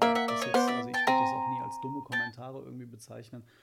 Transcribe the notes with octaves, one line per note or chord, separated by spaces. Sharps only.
A#3 D5 E5
E5 F#5
D5 E5
C#5 D#5
B3 C5 D5
D5 E5
G5 A5
C4 G#5 A#5
G5 A5